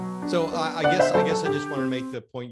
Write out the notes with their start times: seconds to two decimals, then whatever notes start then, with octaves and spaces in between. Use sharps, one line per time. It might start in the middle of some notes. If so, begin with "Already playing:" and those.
Already playing: B2 F#3
0.22 D4
0.53 B3
0.83 D3 D5 F#5
0.99 C5 E5
1.14 F#3 A4 C5
1.30 A4
1.46 D3 G4
1.77 C4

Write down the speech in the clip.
so I, I guess I guess I just want to make the point.